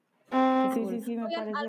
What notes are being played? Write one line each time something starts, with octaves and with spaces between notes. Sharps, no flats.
C4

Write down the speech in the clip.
Qué sí, sí, sí, me parece.